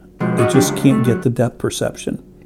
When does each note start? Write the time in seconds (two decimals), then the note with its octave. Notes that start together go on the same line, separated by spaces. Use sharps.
0.20 B2 F3 G#3
0.38 F#4 G#4 D#5
0.53 F3 F#3 D4 G4
0.66 C#2
0.91 A3
1.05 F#3